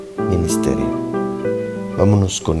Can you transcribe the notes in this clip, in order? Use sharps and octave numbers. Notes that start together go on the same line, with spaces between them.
A2 G4
A3 E4
B2 E4
G3 G4
A2 B4
G3
B4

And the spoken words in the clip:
ministerio. Vámonos con